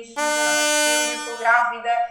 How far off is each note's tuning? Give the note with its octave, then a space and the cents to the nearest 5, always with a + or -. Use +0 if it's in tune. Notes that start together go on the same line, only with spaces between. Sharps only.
D4 +35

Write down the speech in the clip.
a Jasmine ainda não nasceu e eu estou grávida.